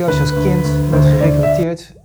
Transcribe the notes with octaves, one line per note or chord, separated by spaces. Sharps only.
D2 B4
D2
D2
D2 C5
D2 D5
E5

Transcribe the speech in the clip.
Als je als kind wordt gerecruiteerd